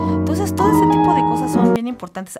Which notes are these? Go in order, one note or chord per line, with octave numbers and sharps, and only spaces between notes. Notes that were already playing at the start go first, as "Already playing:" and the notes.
Already playing: F#2 D#3 A#3 B5
E2 D#3 G#3 B5
A#5
G#5
A#5
F#3 A#3